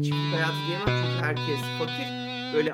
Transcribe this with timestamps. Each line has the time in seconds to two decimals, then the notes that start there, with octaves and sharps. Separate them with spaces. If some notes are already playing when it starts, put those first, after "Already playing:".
Already playing: D3
0.12 E3
0.36 G3
0.87 B2 B3
1.03 C#4
1.37 B3
1.63 B3
1.87 B3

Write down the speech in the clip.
çiftlik hayatı diyemem çünkü herkes fakir böyle